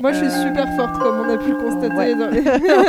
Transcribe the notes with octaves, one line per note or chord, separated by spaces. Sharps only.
D4 D#5
D4 G5
D4 G5
D4 D6
D6
C5 C6
D4
D4
D4
D4
D4